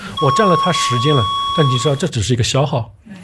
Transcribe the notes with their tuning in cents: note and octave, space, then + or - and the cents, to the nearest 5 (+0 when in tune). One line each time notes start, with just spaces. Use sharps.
C#6 -15
C#6 +5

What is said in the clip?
我占了他时间了，但你知道这只是一个消耗。